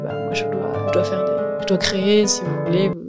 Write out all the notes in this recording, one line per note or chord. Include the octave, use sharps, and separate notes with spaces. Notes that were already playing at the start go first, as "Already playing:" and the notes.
Already playing: D3
A2 F5
G#3
C4
G#2 D5
E5
A3 D5
A3
G#3
G#3
G#3
G#3
B3
D3
E3 C5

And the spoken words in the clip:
bah moi je dois, je dois faire des, je dois créer si vous voulez.